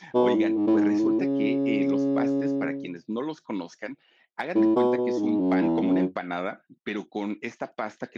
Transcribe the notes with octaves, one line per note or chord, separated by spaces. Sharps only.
B2
A2
G#2
A2
G#2
A2
C#3
A2
B2
B2
G#2
F#2
E2
F#2